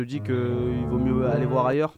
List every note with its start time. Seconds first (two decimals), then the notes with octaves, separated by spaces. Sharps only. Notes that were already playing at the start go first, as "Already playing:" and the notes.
0.11 G#2
0.50 D2
1.24 D3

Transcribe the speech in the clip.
dis qu'il vaut mieux aller voir ailleurs